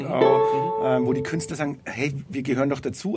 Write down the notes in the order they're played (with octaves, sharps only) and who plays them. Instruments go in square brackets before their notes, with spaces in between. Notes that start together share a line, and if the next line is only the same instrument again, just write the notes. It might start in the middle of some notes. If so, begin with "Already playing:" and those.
[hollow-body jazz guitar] A4 C#5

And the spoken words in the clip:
hat, auch, ähm, wo die Künstler sagen, hey, wir gehören doch dazu.